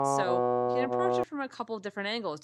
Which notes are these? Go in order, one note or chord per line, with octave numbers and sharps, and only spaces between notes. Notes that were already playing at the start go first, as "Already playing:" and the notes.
Already playing: C#3
B2
B2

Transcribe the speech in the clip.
So you can approach it from a couple of different angles.